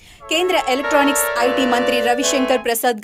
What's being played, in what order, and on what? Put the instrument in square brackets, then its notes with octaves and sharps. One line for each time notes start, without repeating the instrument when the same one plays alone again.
[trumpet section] A4 C#5 E5
[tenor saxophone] A#4 [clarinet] D5 [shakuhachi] A5
[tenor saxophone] A#2 [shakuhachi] B4
[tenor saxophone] A3 [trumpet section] C4 C5 G#5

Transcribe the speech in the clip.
కేంద్ర ఎలక్ట్రానిక్స్ ఐటీ మంత్రి రవిశంకర్ ప్రసాద్